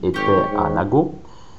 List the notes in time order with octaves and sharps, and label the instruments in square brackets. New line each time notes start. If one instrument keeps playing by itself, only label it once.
[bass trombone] G#1 [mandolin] C#4 G4 C#5
[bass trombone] G#2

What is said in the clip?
était à Nago,